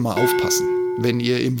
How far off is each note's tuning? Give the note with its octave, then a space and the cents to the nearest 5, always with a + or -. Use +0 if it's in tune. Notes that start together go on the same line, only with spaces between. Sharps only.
F#4 -30 A5 +0